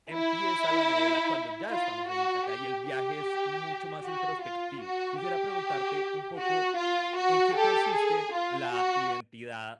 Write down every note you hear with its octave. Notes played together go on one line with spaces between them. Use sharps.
E4
F4
F#4
G4
G4
F#4
F4
F#4
G4
F#4
F4
F#4
G4 A4
G#4
F4
F#4